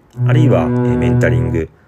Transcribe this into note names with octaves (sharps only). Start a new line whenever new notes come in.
B2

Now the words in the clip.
あるいは、メンタリング